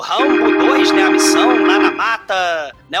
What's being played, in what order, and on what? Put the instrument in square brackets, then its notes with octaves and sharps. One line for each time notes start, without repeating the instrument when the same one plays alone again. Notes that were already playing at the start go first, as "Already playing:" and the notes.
[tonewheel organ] D#4 F4 G4 G#5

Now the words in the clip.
Rambo 2, né? A missão lá na mata, né?